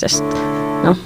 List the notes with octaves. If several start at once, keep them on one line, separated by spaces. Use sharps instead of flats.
D3 A3 E4 A4 C#5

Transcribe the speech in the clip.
sest noh,